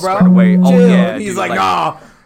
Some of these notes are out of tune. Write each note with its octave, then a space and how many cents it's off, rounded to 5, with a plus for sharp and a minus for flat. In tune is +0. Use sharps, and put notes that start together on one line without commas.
F#3 -30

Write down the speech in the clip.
bro. squared away. Oh yeah, And he's dude, like, nah.